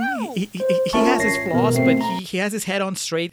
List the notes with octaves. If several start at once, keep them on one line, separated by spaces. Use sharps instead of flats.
C5
C#4 F4 A#4 E5 A5 C#6
G#1 C#5 A#6 C7
G#1 B2 B3 A#4
A3 C4 C7
A#5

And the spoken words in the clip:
No. He, he he has his flaws, but he he has his head on straight.